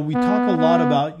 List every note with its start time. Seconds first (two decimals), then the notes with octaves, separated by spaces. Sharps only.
0.15 B3
0.57 B3